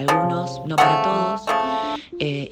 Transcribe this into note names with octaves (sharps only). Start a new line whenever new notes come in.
C#3 F3
C#3 F3 A3 F#5
C#3 F3 A3